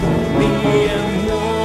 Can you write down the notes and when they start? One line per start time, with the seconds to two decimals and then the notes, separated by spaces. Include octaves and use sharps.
0.02 F#1 E2 B2 A3
0.34 C#3 G#3 C#4 E4
0.64 C#3 G#3 D#4 G#4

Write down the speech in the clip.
你淹没